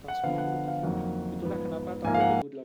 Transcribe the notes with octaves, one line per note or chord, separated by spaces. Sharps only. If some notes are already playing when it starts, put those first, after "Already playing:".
F#5
D3 F3 B3 F5
F#5
F5
F2 D#3 F#3 A#3 F#5
G#2 F3 B3
G#2 F3 A#3 G#5
F5
F#5